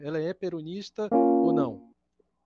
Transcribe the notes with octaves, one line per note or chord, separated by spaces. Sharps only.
A#3 C#4 F4